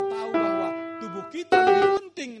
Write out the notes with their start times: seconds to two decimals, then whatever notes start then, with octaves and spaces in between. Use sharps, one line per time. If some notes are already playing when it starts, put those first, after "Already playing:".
Already playing: G4
0.34 E4
1.52 F#4
1.67 G4
1.82 G4